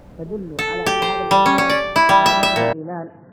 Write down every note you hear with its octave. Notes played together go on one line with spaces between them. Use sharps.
A4
G4
C5
G3
C#4
C#4
D5
E4
G3
E5
E5
A#2